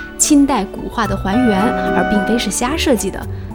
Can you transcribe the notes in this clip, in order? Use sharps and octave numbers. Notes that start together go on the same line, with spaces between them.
F#3 C4 G4 D#5 F#5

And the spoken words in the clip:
清代古画的还原，而并非是瞎设计的。